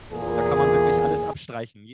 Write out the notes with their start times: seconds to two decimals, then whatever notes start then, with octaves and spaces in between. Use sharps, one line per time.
0.12 E2 A#2 G#4